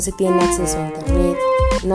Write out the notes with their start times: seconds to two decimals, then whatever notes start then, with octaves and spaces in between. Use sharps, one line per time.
0.26 F4
0.59 D#3
1.04 C#4
1.35 C5